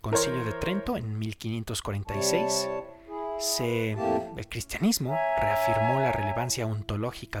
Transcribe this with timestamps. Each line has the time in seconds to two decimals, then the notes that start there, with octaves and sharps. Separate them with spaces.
0.12 E3 A#4 C5 C#5
2.07 C3 G3 C#5 A5
3.08 E4 G#4
3.66 B4
3.95 F2 A2 A3 A#3 G4 A5
5.08 C#5 E5 G#5 A#5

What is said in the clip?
concilio de Trento en 1546 el cristianismo reafirmó la relevancia ontológica